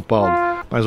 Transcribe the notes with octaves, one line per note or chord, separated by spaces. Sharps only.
F4